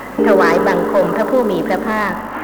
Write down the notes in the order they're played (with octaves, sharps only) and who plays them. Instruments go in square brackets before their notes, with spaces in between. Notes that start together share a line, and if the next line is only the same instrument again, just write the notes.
[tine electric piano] A3 D4 G4 G#4 A#4